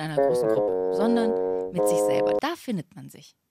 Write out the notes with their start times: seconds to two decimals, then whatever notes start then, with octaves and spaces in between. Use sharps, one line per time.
0.17 C#3
0.29 B2
0.43 A2
0.56 G#2
0.68 F#2
1.78 G#2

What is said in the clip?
einer großen Gruppe, sondern mit sich selber. Da findet man sich,